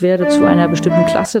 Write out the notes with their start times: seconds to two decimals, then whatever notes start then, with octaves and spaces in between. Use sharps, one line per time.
0.22 G2 E3 A3 D4 D5
0.88 E4 E5